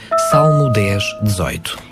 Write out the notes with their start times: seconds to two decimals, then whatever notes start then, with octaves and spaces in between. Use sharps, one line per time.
0.11 E5 E6
0.32 D#5 D#6